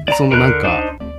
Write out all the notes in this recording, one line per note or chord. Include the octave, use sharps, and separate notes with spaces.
D5 A#5
D3 A#4 A#5 F#6
D4 D#4 C5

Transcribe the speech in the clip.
そのなんか